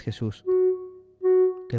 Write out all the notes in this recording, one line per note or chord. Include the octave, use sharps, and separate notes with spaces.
F#4
F#4